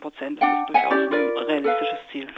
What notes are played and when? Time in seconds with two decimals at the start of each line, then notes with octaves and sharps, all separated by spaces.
0.41 D4 F#5 G5
0.74 E5 F#5 G#5
0.90 C#4 E4 G4 D5
1.11 F4 A#4 B4 D5
1.64 A4 B4 F5